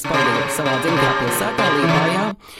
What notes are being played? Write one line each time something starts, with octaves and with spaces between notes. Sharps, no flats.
C#3
C3
C#3
C#3
C3
C#3
C3
A#2
C3
E3
C#3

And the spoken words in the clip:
es pavadīju savā dzimtajā pilsētā, Liepājā,